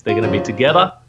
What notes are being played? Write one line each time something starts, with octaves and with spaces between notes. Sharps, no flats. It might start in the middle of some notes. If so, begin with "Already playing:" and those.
F4
F#2 C#3 F3 D#4
D#3